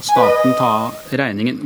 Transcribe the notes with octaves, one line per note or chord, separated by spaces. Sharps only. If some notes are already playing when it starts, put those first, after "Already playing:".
G#5
B4
D#5